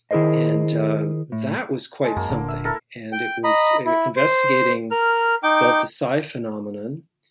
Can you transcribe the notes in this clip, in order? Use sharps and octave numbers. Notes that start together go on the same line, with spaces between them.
D#3 E4 G#4 A#4 C5 D#5
A2
G#3 A5
F#2 A#3
D#1 A#2 D3
E5
E4 A4 A#4
G5
D#5 A#5 B5
E4
C5
A#4 F6
D#4 G5 D6